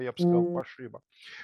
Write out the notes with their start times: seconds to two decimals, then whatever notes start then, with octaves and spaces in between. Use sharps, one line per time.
0.19 F3